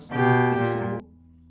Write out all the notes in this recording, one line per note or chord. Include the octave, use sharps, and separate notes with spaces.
B2 G4
A#2